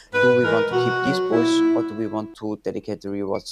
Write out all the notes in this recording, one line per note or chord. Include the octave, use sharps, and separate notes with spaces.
G#2 B4
E3 G#3 A#4
B2 F#4
F#3
A#2 E4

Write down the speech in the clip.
Do we want to keep these pools or do we want to dedicate the rewards